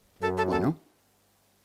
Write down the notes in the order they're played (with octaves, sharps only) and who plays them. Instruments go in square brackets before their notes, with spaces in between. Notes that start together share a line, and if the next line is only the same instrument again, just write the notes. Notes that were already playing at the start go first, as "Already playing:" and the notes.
[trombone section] F#2 [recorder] A4
[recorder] A4
A4